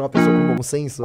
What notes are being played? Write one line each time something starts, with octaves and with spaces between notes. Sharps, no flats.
F3 A#3 D4 F4 A#4